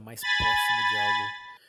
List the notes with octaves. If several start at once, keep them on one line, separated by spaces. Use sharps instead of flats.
G#5 B5 A6